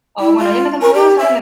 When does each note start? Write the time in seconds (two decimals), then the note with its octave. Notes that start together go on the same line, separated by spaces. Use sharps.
0.20 E4
0.38 F4
0.82 A#4
0.94 G4
1.18 E5